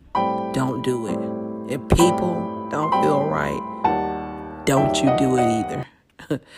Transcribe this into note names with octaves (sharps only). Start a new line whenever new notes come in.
A2 G3 C4 G5 B5
A2 G3 C4
A2 G3 C4 G5 B5
C6
A2 G3 C4 G5 B5
D#2 D#3 G3 F#5 A5
D#2 D#3 G3 E5 G5
D#5 F#5
D#5 F#5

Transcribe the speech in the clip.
don't do it. If people don't feel right, don't you do it either.